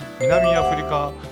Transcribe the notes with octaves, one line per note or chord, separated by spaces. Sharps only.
C5
E5
D6
F#5